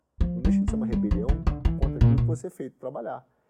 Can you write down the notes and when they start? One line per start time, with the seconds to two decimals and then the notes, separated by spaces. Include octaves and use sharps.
0.21 F3
0.45 G3
0.68 A3
0.92 G3
1.11 F3
1.29 E3
1.47 D3
1.65 E3
1.82 D3
2.01 A#2
2.18 A#2